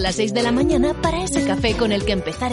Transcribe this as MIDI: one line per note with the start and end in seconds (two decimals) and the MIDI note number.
0.15 0.49 48
0.56 0.93 65
0.93 1.27 50
0.93 1.27 54
1.29 1.58 61
1.66 1.93 53
1.66 1.93 58
1.66 1.93 59
1.66 1.93 63
1.66 1.93 64
1.98 2.21 68
1.98 2.21 71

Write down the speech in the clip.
las 6 de la mañana para ese café con el que empezar